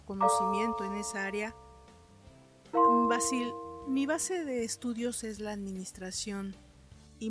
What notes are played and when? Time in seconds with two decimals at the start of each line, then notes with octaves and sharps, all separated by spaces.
0.21 A4 D5 F5 A#5 D6
2.73 E4 A#4 F5 C6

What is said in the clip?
conocimiento en esa área? Basil, mi base de estudios es la administración y